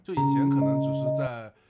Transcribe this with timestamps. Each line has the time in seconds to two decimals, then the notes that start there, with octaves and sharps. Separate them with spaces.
0.17 C#3 A#5
0.61 D#5
1.06 D#5